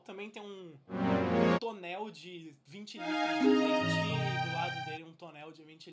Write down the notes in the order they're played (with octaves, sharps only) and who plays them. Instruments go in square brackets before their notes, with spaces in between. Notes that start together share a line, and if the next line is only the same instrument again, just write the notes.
[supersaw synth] F#2 A#2 F#3 G3 C4
F3 G#3 A#3 C#5
[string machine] D#4 F5 G#5
[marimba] C4 D4 G#4 [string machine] D#5 A#5
[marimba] G#2 E3
[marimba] C3 [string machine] G5